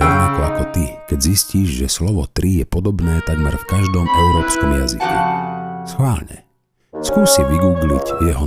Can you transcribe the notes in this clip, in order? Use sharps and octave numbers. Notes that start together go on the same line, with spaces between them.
C#3 G5 E6
D#4
A#4
C#6
C4 B5
E4 B4
F2 C#3 F#4 G4 F#5 A5
D#2
C#4
C#5
C#5
C#2
E6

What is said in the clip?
rovnako ako ty, keď zistíš, že slovo tri je podobné takmer v každom európskom jazyku. Schválne. Skúsi vygoogliť jeho